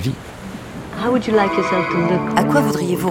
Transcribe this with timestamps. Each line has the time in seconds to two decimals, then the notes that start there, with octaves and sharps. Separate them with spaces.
1.27 E4 B4 C6 C#6 D#6 D7
1.85 D3 A3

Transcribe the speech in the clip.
vie. À quoi voudriez-vous